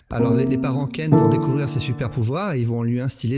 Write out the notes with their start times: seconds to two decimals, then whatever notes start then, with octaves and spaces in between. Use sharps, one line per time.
0.19 C3 A#3
1.12 D3 E3 A#3 E4 A4